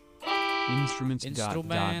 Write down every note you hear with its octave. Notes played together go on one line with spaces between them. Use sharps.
E4 G4